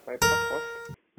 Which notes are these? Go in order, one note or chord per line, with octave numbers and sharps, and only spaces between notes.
A#4